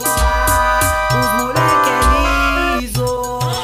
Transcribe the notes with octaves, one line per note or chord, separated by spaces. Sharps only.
D#5 G5 B5 D6
D4 E4 G4 B4 C5 D5
C#5 E5 F5 C6 D6 D#6
F4 D5 F5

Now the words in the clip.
Ah, os moleque é liso.